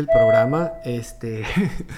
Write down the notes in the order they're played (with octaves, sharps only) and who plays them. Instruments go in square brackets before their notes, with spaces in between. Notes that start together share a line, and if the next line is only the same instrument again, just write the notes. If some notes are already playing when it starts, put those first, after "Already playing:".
[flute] E5